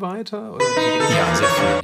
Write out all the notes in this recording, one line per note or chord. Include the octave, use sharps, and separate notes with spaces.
B4
D#4
A4
E3
A#2
C#5
G2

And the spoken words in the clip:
weiter oder wie groß ja, ist das? Ja, sehr viel.